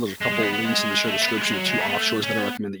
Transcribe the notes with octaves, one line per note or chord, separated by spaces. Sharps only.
G#3
G#3
B3
B3
G#3
A3
B3
G#3
F#3
G#3
A3
B3
A3
C#4
B3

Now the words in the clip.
There's a couple links in the show description to two offshores that I recommend that